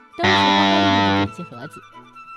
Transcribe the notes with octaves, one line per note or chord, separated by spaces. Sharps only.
G2